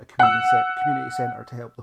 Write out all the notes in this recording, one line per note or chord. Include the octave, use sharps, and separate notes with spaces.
F#5 E6